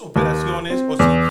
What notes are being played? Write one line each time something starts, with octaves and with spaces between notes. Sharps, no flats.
D#2
C4
E2